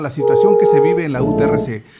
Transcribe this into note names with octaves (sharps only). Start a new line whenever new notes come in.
G#4 A#4
A#1 A2 C#3 G#3 A3 A4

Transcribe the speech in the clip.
la situación que se vive en la UTRC.